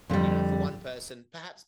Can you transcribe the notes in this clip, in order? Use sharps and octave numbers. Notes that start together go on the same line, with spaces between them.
F2 D3 G3